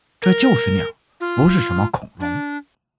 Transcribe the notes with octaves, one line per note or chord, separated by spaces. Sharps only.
A#4
F4
D4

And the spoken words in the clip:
这就是鸟，不是什么恐龙。